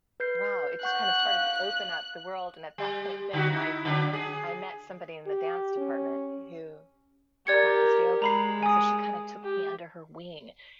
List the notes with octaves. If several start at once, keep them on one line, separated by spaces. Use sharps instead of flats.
B4 G6 C7
F#5 C#6 F#6 G6
F5
G3
D3 D#4 F#4
D#4 E4
D3 F#3 D4
G#4
G4
C#4
G4 A#4 D5 G#6 C#7
G#3 A#5 B5 C7
G#5 D#6
G4